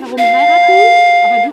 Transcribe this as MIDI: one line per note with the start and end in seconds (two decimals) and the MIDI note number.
0.18 1.44 77